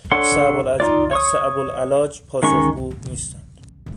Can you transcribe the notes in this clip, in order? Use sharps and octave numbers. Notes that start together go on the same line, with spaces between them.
D4 A4 C#5 F#5 C6
D#4 F4 D5
C#5 C#6 D#6
D#3 G#3 C#4 C#6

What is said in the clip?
صعب العلاج پاسخگو نیستند.